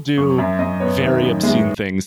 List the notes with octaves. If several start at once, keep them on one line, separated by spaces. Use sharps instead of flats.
F#2 C#6
F#2 E5
F#2 D#5
B3 C#5
D#3 E5
F#2
G#3 E5